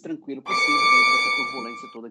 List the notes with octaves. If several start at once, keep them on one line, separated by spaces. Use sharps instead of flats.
D6 C#7